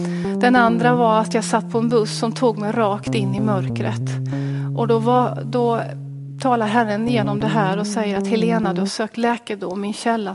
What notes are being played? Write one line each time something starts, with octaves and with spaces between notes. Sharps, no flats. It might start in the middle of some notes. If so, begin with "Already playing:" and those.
Already playing: F3
G3
G3
F3
D#3
F3
C#3
D#3
C3
C3
C3
A#2
C3
C#3
C3
D#3
C#3
C3
C#3
C#3
D#3
F3
G#3
G3
G3
F3
F3
G3